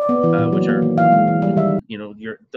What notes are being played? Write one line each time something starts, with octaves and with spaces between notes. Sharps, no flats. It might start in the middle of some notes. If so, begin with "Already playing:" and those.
Already playing: D5
B3
E3
A#2
F#3
A#3
D#3
E3 F5
G#3
E3
G3
D#3 E5